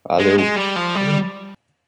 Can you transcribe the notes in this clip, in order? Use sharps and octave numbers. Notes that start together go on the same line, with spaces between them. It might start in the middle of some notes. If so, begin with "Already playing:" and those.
G#3
G#3
G3
F3
G3